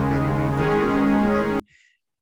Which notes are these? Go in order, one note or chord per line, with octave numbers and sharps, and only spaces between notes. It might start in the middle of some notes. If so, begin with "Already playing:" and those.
Already playing: D#2 C#3 G#3
D#3 G#3 C#4 G#4